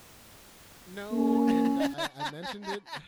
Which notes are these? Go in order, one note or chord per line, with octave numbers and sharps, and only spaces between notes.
A#3 C#4